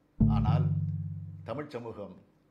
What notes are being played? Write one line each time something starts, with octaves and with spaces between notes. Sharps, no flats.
A#1 A2 D3 A3
G2 D3 E3